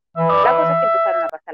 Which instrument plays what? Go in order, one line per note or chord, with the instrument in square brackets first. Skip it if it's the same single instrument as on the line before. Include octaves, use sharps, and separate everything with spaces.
[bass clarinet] E3 [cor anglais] E5
[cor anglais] D5
E5